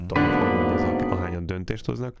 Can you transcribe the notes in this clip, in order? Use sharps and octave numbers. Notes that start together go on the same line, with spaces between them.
G#2 D3 F#3 A#3 B3 D4 B4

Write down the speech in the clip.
tudom, hogy hogy megy ez, a, ahányan döntést hoznak.